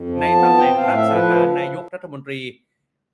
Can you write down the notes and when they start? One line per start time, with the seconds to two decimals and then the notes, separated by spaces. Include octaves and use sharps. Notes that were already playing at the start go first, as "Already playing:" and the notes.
Already playing: F2
0.09 F3
0.21 A5
0.34 B3
0.58 C4 G5
0.77 F5
0.83 A2
0.95 E5
1.06 F3 A4
1.13 B4